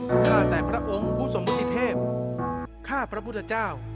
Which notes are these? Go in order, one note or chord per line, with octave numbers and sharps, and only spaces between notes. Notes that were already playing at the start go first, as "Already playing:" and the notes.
Already playing: B3
B2 F#3 A3
D4
E2
B2 F#3 A3
E2 B3
B2 F#3 A3
E2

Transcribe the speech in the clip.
ข้าแต่พระองค์ผู้สมมุติเทพข้าพระพุทธเจ้า